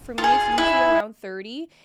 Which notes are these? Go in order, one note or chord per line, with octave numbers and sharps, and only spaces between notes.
F4
G#4
E4